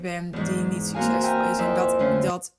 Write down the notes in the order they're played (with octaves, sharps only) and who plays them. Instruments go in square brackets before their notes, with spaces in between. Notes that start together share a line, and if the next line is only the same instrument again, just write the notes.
[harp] E2 G#2
A#3 C4 F#4 A#4 F5 G#5
E5 G5 G#5 A#5 F6
F2 C4 E4 E5
D3 A3 C#4 F4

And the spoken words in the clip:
ben die niet succesvol is. En dat, dat